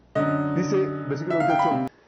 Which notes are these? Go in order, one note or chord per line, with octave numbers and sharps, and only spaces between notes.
F#2 D3 D#5
E5
F5
G5
B5
C3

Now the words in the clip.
Dice, versículo 28,